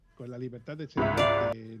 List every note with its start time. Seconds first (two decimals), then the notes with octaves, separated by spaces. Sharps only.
0.97 C#2 G#2 E5
1.17 D5 F5